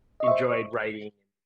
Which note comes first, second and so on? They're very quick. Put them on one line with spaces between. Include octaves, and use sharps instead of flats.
D#5 C#6 E5 C5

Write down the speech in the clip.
enjoyed writing,